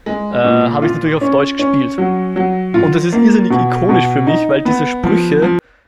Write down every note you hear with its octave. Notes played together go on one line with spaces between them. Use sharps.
G#3
A#2
F4
C#4
C#4
F#3
F#3
F4
A#3
B2
B2
D#4
B3
F3
F3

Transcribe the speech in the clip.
äh, habe ich natürlich auf Deutsch gespielt. Mhm. Und das ist irrsinnig ikonisch für mich, weil diese Sprüche,